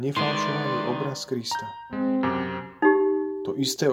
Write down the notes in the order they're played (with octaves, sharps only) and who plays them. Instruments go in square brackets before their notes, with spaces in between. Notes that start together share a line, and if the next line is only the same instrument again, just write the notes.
[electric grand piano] A2 G#3 [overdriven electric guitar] D#3 [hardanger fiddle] B4 D5 [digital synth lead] C6
[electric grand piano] A#5 G6
[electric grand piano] G#3 [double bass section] C4
[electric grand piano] F#2 C3 D6
[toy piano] D#4 G4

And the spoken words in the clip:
nefalšovaný obraz Krista. To isté